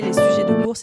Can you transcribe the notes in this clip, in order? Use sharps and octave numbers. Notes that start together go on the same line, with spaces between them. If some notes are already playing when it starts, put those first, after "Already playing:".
Already playing: D3 A3 C4
D5
A#2 A3